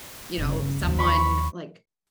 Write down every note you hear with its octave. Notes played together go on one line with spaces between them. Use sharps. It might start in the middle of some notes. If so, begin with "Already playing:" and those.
G1 C#3
D#2 F3
B5 C#6